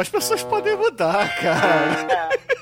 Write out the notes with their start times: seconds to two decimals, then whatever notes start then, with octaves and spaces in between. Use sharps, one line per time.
0.18 B2
1.18 F5 G6
1.57 D#3 D4 D#4 F5 F#5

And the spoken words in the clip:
As pessoas podem mudar, cara.